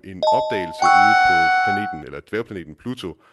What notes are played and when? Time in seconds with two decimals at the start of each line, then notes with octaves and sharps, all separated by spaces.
0.23 D#5 A5
0.82 F#5 G5 C#6 E6